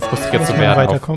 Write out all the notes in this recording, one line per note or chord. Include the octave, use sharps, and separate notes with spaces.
A2 C#5
C#3 E5
F#3 F#5
E3
C#3 E5
D3 E5
F#5